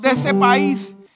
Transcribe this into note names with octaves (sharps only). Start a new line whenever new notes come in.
B3
D3
G3